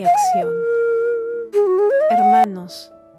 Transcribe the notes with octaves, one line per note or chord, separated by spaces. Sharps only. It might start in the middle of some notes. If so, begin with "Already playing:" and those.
F5
G#5
F#5
F5
A#4
G#4
F#4
G#4
C#5
D#5
F5
F#5